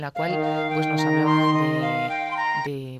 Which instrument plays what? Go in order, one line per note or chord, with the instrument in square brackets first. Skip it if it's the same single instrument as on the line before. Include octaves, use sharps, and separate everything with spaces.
[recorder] F5
[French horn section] D#3
[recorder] F5
[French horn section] D#3 [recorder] G5
[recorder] A#5
C6
D#5
F5
G5
C6
A#5